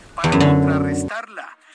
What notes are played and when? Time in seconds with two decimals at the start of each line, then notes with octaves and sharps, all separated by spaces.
0.24 E2
0.32 F#2
0.40 D3